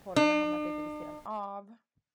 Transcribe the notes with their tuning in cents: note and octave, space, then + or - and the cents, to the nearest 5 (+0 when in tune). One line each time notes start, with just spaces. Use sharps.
D4 +45